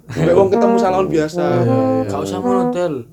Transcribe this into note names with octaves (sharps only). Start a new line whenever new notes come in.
E2
A#3
D2
F3
C4
G2
B3